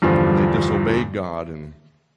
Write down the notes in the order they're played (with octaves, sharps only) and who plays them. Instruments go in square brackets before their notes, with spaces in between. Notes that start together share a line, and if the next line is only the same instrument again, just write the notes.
[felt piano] E2 G2 D3 F3